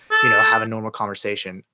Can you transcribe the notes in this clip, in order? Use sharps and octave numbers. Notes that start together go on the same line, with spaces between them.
A4